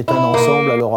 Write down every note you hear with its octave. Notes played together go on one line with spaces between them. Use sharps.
E4
A#3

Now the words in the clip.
est un ensemble, alors